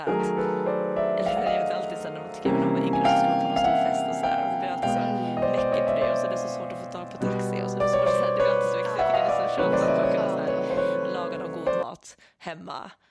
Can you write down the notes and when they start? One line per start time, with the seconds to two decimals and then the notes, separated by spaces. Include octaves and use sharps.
0.07 D#3 F#3 A3 G#4 A#4
0.37 A4 B4
0.66 C5 D5
0.96 D5 E5
1.26 F5
1.37 F#5
1.46 D#5 F5
2.45 C3 E3 G3 A#3 C#4
2.93 G#5
3.04 F5 G5
3.56 F5
3.64 E5 F#5
4.23 F5 G5
4.83 B2 G#3 B3 F5 G5
5.37 D#5
5.42 C5 D5
5.57 C5 D5
5.72 C#5 D#5
5.87 D5 E5
6.01 C5 D5
7.21 B2 G3 B3
7.80 D5
7.93 C#5
8.06 C5 D5
8.39 B4 C#5
8.98 E5 F#5
9.14 D#5 F5
9.29 D5 E5
9.58 C3 D#3 F#3 A3 B4 C#5
9.73 C5 D5
9.82 D#5
9.88 D5 E5
10.03 C#5 D#5
10.48 B4 C#5
10.70 C5
10.77 B4 C#5
11.66 C5 D5